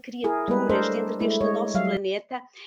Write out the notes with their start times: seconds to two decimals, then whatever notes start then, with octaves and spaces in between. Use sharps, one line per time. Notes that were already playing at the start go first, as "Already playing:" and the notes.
0.24 E4 G#4 A#4
0.48 G3 G#3 B4
0.69 A3 D4 A4 A#4 C5 D#5
1.20 G#3 A3 E4
1.41 G#3 C#5 D#5
1.74 F#3 G3 E5 F5